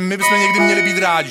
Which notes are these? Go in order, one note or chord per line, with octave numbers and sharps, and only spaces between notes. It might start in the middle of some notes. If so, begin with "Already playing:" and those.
D#5 B5 C#7
F4 D#5 E5 F#5 G#5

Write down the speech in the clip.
my bychom někdy měli být rádi,